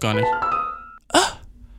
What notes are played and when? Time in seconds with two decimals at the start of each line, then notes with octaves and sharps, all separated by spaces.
0.13 B4
0.23 A5
0.32 F6
0.42 E6
0.52 D#6